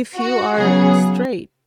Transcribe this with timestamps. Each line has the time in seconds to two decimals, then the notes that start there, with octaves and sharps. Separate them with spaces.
0.15 F#4
0.55 C#3 F#3 B3 G#4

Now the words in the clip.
if you are straight.